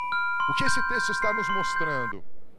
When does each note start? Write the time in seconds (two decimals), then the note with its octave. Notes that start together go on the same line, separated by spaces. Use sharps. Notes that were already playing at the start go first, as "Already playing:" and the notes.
Already playing: B5 D7
0.12 F6
0.40 C6
0.67 G6
0.95 G6
1.22 C6 C7
1.49 C6
1.76 G6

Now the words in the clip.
o que esse texto está nos mostrando?